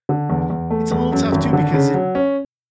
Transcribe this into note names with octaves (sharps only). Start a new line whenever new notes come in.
D3
E2
E2
A3
E2
F#2
G#1
D3
C#3
F#3
C#4